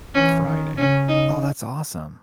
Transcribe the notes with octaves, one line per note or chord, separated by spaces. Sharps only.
E3 C#4
D#3
C#3 C#4
D#4